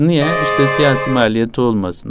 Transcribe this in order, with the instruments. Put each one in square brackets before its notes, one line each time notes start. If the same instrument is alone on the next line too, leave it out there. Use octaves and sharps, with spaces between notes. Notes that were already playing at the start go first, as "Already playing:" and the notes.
[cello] G#4 C5 [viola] D5 [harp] D#5